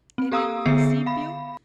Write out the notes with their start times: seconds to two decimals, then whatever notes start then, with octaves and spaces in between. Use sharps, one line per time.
0.18 C4
0.32 G4 A4 F5 A#5 D#6 E6
0.65 D3 B3 G#4 E5 C7
1.06 F5 B5